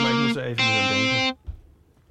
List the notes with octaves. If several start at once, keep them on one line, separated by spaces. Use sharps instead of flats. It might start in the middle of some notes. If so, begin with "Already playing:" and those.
Already playing: A#3
C4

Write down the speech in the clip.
Maar ik moest er even nu aan denken.